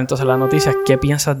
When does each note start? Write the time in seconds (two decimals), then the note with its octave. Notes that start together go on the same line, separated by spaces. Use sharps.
0.19 G4